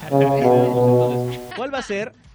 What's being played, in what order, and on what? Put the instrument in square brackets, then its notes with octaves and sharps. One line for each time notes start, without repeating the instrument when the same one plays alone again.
[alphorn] C#3
B2
B2